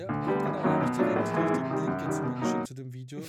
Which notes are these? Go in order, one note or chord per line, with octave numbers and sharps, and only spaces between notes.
D2
D3 G3 B3
G#1
F#2 D#3 F#3 A#3
B2
F#3 A3 D4 F4
A#1
G#2 E3 G#3
C3
D#3 G3
F#2
D#3 G3
B2
F#3 A#3 D#4